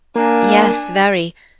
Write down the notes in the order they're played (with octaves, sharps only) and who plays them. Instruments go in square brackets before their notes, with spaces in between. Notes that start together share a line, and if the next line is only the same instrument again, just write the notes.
[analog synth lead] A#3 [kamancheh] D4 G#5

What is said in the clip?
"Yes, very.